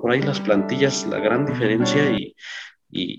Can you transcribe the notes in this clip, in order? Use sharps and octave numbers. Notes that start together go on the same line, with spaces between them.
G3
D4 A4 E5
G3
D4 A4 E5
B2
G3 D4 F#4 C#5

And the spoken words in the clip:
Por ahí las plantillas, la gran diferencia y,